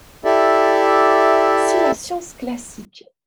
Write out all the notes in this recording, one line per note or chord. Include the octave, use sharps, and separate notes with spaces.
E4 G4 A4 D5 E5